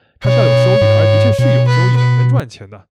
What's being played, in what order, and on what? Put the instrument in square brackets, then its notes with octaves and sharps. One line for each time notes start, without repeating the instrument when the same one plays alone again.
[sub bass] B2 [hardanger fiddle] C#5
[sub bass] G#2
[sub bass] B2 [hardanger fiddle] C#5
[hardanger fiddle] B4
B4